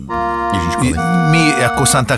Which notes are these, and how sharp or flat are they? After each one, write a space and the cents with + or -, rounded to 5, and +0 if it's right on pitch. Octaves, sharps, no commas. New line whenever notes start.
A#3 +0 F4 -5 A#5 +0
A#3 +0 F#5 +0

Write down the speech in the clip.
Ježíškovi. My jako Santa